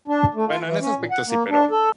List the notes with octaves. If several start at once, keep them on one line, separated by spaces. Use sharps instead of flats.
D4
A3
F4
E3
C#4
A#2
F#5
A#3
D4
A4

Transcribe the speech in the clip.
Bueno, en ese aspecto sí, pero